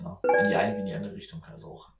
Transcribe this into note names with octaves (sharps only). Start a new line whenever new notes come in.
B4 D5 G#5